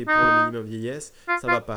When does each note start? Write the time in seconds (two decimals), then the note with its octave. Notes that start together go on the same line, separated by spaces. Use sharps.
0.08 D#4
1.28 F4
1.48 F4